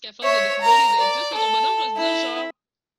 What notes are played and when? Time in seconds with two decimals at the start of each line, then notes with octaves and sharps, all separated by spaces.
0.23 C#5 E5
0.62 A#4 A#5
1.00 D5
1.34 A4
1.96 E4